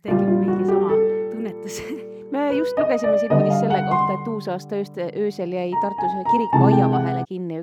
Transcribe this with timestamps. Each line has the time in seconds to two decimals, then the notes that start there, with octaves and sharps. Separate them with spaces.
0.08 A#2 G3 F4
0.28 F4
0.48 F#4
0.68 G4
0.89 A4
2.50 B4
2.77 D#5
3.04 D5
3.30 D3 G3 D#5
3.50 F5
3.70 F#5
3.91 C6
5.72 A#5
5.98 G#5
6.25 A#5
6.53 C3 E3 G#3 A5
6.73 G5
6.92 F#5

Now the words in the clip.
tekib mingi sama tunnetus me just lugesime siin uudist selle kohta, et uusaasta ööst, öösel jäi Tartus ühe kiriku aia vahele kinni